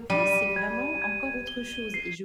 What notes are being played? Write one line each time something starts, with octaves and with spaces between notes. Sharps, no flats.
G3 D#7
G#6
G#6
G7
C7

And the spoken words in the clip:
pointe c'est vraiment encore autre chose. Et je